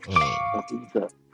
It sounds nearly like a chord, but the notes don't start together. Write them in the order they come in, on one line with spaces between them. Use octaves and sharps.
D6 F5 C#6